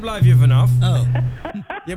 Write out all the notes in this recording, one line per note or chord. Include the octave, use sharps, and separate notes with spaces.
B2